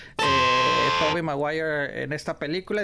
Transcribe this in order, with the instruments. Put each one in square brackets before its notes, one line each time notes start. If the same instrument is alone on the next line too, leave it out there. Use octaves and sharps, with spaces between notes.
[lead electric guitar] A4 C5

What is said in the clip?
eh, Toby Maguire en esta película.